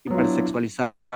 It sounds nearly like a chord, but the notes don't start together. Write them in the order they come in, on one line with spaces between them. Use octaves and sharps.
B3 F#3 F4 E4 D4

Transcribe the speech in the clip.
hipersexualizar